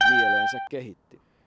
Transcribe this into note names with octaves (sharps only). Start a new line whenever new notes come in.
G5